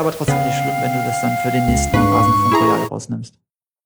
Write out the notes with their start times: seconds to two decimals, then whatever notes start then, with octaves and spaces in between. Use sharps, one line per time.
0.28 C#3 B3 F5 G5
1.68 C#2
1.94 G#2 B3 D4 B4 C#6
2.52 E4 G#4 A#5